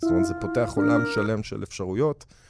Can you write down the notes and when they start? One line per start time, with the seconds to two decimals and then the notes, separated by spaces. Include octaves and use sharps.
0.03 E4 F4
0.77 D4 A#4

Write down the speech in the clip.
זאת אומרת, זה פותח עולם שלם של אפשרויות